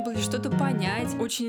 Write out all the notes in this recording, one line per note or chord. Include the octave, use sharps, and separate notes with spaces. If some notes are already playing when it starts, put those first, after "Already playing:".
Already playing: F5
G#2
D#3 F#3
A#2 A#4
D#4
C#4